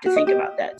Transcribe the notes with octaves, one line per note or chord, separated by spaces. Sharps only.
F#4
D#5
G4